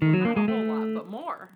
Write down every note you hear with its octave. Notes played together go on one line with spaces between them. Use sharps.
D#3
F#3
A#3
G#3
A3